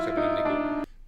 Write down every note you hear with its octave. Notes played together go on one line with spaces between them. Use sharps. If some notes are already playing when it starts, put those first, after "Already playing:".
Already playing: E4 F4
D#4
D4